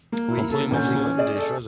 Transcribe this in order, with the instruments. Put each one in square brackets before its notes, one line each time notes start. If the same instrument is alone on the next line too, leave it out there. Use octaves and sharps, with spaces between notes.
[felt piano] A#3
[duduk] E4
A4
[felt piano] A#2 D3 G6 [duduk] C#4
[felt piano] G#4 D5
[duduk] A4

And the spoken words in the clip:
Oui, Ton premier moi j'ai morceau, quand même des choses